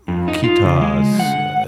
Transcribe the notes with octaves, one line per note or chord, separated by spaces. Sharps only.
F2
D#4
F4
C#3
G#3
F#5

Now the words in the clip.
Äh, Kitas, mhm.